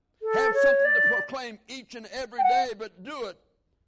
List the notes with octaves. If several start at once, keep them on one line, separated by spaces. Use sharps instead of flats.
A4
C#5
D5
G5
F#5